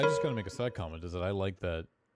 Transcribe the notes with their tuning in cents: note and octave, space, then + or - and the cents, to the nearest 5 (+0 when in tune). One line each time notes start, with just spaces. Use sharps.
A#4 +0 C#5 +0 B5 +0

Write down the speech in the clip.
I just got to make a side comment is that I like that